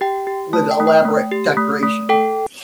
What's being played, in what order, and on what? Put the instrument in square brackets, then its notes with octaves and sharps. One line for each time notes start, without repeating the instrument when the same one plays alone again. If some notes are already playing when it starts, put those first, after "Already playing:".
[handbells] G4 G5
G4
A3 A5
G5
A3
G5
A3
G4
A3
A3
A4 G5